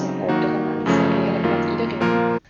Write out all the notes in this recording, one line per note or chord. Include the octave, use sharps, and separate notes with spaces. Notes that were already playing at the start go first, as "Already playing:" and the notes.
Already playing: C#3 F#3 C4 D#4
D#3 A#3 D#4 F#4
F#2 C#3 F3 A3 C#4
F#2 D#3 A#3 F4
A#2 F3 A#3 F4 A#4